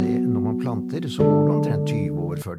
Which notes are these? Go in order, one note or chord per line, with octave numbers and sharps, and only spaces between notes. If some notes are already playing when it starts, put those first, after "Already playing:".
Already playing: F#3 B3 F#4
D3 G#3 D4 A4 D5